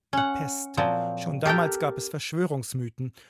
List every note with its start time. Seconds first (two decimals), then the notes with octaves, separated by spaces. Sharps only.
0.13 C#4 F#5
0.77 A#2 F3 F#3 C4
1.45 G4 A4 A#4 G5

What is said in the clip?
die Pest. Schon damals gab es Verschwörungsmythen.